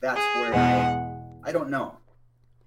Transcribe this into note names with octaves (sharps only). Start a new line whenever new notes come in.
G#4
E2 B2 G#3 F#5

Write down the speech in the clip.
That's where i i don't know.